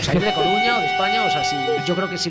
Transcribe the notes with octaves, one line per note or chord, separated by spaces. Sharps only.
G4 F#5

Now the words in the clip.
salir de Coruña o de España, o sea, si, yo creo que si